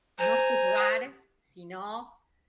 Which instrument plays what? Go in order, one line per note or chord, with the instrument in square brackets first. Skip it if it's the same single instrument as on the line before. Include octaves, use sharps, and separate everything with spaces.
[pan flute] C5 [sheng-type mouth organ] G#5 A#5